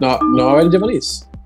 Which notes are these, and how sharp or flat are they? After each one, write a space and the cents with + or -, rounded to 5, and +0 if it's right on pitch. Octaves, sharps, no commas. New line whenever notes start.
D#4 +0 D6 +35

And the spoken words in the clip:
no, no va a haber japonés.